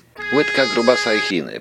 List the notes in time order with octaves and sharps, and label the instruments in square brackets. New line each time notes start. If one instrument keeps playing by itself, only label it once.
[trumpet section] G#4